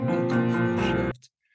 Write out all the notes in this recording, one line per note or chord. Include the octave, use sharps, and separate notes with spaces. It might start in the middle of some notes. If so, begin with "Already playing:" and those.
Already playing: A#2 C4
F3
A#2
F3
C2